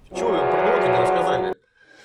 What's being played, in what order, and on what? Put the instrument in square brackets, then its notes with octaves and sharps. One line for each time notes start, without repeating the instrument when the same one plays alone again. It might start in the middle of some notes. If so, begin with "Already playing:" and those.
[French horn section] E2 C#3 F3 F#3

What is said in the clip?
Чего про него-то не рассказали?